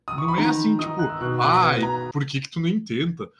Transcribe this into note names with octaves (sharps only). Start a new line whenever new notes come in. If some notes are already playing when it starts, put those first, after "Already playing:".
D#6
C#6
B5
D#3 A#5
D#4 D#6
F#6
E6
B2 F#6
F#6
B3 G#6
A#5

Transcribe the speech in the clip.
Não é assim, tipo, ai, por que, que tu nem tenta?